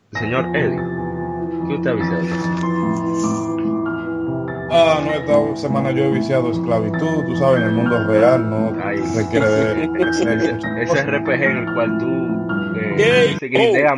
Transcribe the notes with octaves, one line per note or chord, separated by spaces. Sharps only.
E2 A#6
F3
C3
E2 A6
E2
F3
E3
F2
E3
F2 A6
E3
A6
F2
E3 C6
A2
E3
A2 D6
E3
A2
E2 F6
E3
C3
E2 A6
E2
E3
E3 A#6
A2
E3
A2
E3
A2
E3
F2
E3
F2 A6
E3
F2
E3 G6
A2
F6
E3
A2 E6
E3
A2
E3
E2
E3
E2 F6
E3
E2
E3 G6
A2
E3
A2 A#6
E3
A2
F3 A6
A2 F6
F3 F6
A2
F3
A2
G2 F6
F3
D3
G2 G6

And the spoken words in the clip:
Señor Eddie, ¿qué usted ha viciado esta semana? Ah, no, esta semana yo he viciado esclavitud, tú sabes, en el mundo real no requiere de, Ese RPG en el cual tú eh, dice, grindea oh.